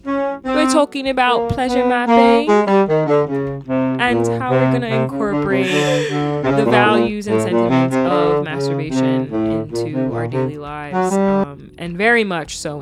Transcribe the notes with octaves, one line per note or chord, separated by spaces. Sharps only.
C#4
C4
A#3
B3
A#3
G#3
G3
D#3
D3
C#3
C3
A#2
C3
C3
C#3
D3
C3
D3
D3
C3
C#3
A#2
B2
A2
A#2
A2
A#2
C3
C3
D3
C#3
C3
A2
A#2
C3
A#2
C3
F#3
G3